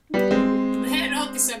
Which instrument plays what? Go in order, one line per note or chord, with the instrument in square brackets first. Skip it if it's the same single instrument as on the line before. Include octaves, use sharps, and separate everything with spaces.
[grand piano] G3 B3
G#3 C4